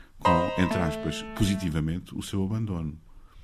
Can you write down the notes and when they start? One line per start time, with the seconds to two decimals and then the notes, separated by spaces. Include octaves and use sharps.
0.25 C5 D#5 A#5 B5
0.71 A3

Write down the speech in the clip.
com entre aspas, positivamente o seu abandono